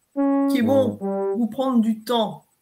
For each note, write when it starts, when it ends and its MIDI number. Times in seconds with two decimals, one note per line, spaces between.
0.17 0.55 61
0.62 0.89 44
1.01 1.32 55